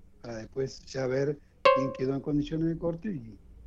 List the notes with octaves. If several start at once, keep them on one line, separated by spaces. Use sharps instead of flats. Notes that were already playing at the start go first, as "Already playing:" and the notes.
C5 C#5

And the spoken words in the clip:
para después ya ver quién quedó en condiciones de corte y